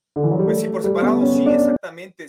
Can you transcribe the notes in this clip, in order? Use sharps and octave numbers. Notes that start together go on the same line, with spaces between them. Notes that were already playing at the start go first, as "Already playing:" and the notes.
D3
E3
F#3
G3
A3
G3
B3
C#4
D4